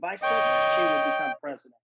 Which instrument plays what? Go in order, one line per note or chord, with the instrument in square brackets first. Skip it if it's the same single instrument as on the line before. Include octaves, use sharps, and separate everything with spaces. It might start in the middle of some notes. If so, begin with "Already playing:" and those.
[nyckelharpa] C#5 D#5 [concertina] G5